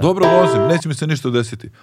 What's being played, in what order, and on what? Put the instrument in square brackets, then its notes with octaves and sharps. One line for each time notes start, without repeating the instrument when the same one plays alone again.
[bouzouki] E4 G4 A#5